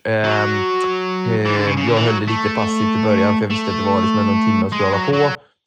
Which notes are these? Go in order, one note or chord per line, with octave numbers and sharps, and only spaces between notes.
F#3
E3
D3
C#3
C#3
D3
E3
F#3
A3
A3
G#3
F#3
F#3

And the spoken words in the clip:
Ehm, ehm, jag höll det lite passivt i början för jag visste att det var liksom ändå en timme jag skulle hålla på.